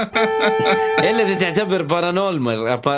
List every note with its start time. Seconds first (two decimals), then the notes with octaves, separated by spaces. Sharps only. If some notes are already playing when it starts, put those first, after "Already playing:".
0.13 A4 G5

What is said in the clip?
إلا إذا تعتبر Paranormal